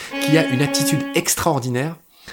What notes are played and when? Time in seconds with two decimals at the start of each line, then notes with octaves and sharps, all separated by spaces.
0.12 C#4
0.64 C#4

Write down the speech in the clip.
qui a une attitude extraordinaire